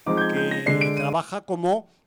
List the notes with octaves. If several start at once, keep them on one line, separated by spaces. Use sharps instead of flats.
F3 G#3 C4 D#4 D6
G6
G#6
G6
A#6
D3 G#3 D4 C7
D7
D#7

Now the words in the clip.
que trabaja como